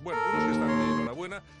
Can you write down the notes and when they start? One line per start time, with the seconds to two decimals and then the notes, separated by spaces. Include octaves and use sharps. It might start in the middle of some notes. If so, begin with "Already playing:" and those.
0.12 A4 A#4
0.33 D#2
0.68 C#5 C6